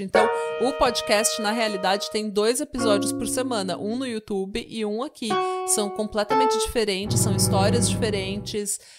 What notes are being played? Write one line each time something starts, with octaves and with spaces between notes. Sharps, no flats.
A#4 C#5 D#5 F#5 A6
A2 C#4 F4 C5 F5
F#4
A4
G#1 D2 B2 E3 F#3 G3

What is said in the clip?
Então, o podcast, na realidade, tem dois episódios por semana, um no YouTube e um aqui. São completamente diferentes, são histórias diferentes